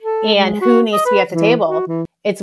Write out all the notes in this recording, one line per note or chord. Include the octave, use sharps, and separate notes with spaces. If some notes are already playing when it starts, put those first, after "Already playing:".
A4
G#3
F#4
D#5
B4
E3
F#4
E3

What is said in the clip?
and who needs to be at the table. It's